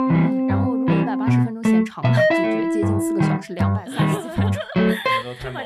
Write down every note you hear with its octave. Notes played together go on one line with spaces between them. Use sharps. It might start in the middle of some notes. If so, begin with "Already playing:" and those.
Already playing: C4 C5
E3 G3
G2
E3 G3
B2
A3
B2 E5
D#5
E4 E5
A3
G2
D#3 G3
G2
D#3 G3
G2
F#3 A3
C5